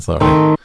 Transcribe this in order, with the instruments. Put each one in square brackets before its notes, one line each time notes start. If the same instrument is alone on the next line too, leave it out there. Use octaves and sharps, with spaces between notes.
[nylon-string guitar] D#3 [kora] A3 C4 D#4